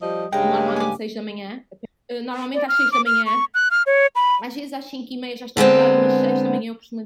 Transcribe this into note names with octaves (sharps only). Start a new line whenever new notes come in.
F3 G3 D#5
G2 C#3 G#3 G5 A#5
G#5 D6
D5
F6
D6
F6
C#6
F#6
F6
C#5
B5
D3 G#3 B3 C4